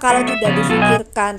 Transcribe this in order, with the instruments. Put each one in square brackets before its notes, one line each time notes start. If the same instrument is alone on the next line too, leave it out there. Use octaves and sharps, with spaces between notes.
[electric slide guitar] F#3 A3 B3
[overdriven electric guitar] E5
[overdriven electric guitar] C#3 [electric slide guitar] F3 G3 B3
[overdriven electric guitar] B1 B2 [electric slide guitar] F4 A4
[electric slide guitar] D#5 G#5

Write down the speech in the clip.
Kalau tidak difikirkan